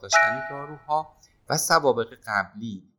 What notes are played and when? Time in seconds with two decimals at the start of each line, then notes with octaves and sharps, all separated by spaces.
0.13 E5 G#5 E6 F#6 A#6 D7